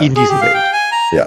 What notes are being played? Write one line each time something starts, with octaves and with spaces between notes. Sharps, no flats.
G#4
G4
F5
G5
G#5
A#5